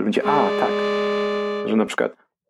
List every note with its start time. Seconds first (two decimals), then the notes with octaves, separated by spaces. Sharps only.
0.22 G#3 D5